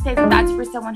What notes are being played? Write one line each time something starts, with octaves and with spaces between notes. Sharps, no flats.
D4
G#3
F4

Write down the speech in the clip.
say that that's for someone